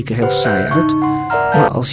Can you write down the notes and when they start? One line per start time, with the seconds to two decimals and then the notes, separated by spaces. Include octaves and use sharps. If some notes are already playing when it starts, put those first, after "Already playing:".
0.22 G4 B4 C5 F#5
0.45 E5 F#6 G6
0.71 D#4 C#6
1.02 F#5 C6
1.30 A#4 D5 E5 F#5 A#5 F6
1.52 A4 B4 F5 A5 G6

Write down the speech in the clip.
ik er heel saai uit. Maar als